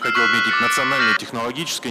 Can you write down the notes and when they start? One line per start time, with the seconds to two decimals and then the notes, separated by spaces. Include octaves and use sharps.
0.02 E6 F6 C7 E7
0.15 C#6 F6 F#6 B6 F#7
0.49 D6 A6 C#7
0.65 D7
0.99 F6 G6 A#6 B6 D#7 F#7